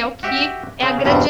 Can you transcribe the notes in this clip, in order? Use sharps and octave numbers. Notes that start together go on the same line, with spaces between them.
F#4 G4 E5
C#3
E2 G2 B2 G3 C4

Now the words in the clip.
é o que é a grande